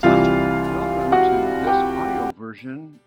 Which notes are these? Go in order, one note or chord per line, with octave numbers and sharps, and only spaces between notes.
C2 C3 E3 G3 F4 F5
F#4 F#5
G4 G5